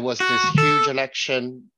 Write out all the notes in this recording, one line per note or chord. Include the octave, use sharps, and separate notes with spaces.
F#4
A4